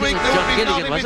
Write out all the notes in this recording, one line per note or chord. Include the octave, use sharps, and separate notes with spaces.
G#3 A3 D4 F#4 G#4 A4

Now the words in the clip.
week there would be Gilligan, nothing was it?